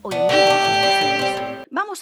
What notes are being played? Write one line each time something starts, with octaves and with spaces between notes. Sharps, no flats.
B3 D4
D3 G4
A3 D4
A2
G3 C4
A2
G3 C4
A2